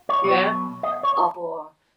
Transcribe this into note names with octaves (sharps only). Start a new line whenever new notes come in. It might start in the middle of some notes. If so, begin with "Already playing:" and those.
C#5
B1 B2 F#3
D#5
C#5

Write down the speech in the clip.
Ja. gell? Aber